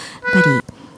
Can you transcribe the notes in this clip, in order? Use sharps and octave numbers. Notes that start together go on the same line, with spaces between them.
B4